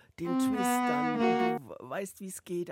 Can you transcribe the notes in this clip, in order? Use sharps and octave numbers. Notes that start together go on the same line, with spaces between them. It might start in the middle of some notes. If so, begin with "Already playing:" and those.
C4
B3
A#3 F#4